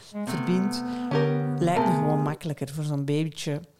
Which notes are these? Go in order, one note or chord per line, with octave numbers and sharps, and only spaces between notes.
G#3
C3 A3 B3
D3 C#4 G4 A#4
C3 A3 B3 G#4 A#4